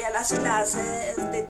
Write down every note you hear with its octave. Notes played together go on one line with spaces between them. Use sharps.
C3 F3 G#3 B3 D4
G2 D#3 G3
A2 E3 G#3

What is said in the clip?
a las clases de